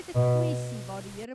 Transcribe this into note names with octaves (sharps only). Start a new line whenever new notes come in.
B2